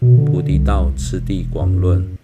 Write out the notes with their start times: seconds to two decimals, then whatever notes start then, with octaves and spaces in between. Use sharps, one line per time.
0.02 B2
0.17 D3
0.51 C2
0.98 E1
1.61 F#2